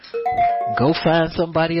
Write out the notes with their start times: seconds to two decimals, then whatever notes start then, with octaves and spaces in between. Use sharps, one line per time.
0.14 A#4
0.26 F#5
0.37 F5
0.49 D5
0.61 G4